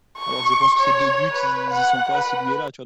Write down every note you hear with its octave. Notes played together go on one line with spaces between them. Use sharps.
C#6
C#5
B4
F#5
B4